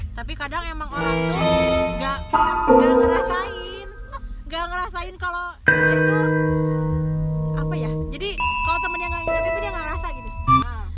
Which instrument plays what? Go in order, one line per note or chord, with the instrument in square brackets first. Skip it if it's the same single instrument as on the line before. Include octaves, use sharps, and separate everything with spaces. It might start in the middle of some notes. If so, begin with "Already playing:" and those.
[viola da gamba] E3 A#4
F2 A4 D#5
[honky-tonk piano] A5 B5 C#6 D#6 F6
A#3 C4 A#4 B4 A5
G6
[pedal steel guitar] D#3 B4 G6
[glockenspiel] B5 E7
[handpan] E5
[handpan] C3 [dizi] D6